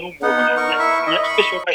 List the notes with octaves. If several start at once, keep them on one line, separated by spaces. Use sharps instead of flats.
B3 D#4 F#5
A#4 C#6
E4 E5 C#6
D#5
B5 C#6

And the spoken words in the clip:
no morro. Né? Como é que a pessoa vai